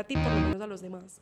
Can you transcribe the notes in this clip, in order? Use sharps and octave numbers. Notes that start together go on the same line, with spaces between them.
D#2